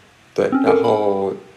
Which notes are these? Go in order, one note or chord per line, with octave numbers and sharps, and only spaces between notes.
C4 C#4
A4 A#4 G#5
B5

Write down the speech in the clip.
对，然后